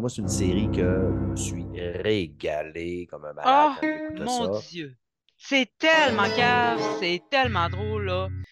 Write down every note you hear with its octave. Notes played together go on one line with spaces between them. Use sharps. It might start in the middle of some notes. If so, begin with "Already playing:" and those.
G1 C2
D#4
F#3 C#4 D4
G#2 A3 A#3 A4 A#5
C#3 B4 E5
E2 G#2 B3 F#4
A2 E4 F4 G#5
C3 G#3 A3 D#4
F#2 B2